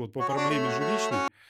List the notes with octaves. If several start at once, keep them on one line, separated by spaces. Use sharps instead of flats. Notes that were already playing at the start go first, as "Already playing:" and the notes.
F#4 C#5
G#4
D4 F#4
A3
F#4
A3
C#4 F#4